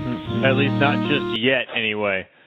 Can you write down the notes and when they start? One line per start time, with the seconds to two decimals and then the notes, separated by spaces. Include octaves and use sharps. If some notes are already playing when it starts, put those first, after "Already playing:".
Already playing: D#4
0.27 A#2 G3 A#3 F4
0.66 D#4
1.05 F4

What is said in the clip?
At least not just yet, anyway.